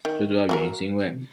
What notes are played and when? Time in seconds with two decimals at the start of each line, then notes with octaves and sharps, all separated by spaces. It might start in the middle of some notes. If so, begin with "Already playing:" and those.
0.05 D#3
0.49 F#3 F#4 A#4